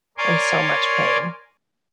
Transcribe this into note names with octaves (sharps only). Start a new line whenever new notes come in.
A#4 C#5 D5 G#5 C6 D6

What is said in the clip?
and so much pain.